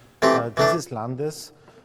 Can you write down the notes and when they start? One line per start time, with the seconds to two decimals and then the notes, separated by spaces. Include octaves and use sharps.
0.22 E3 A3 C4 G4
0.57 E3 A3 D4